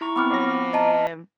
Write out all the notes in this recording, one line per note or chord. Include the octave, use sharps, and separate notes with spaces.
E4 A#5 C#6
B3 C4 B5 D6 F6
A#6
D#5 A5 A#5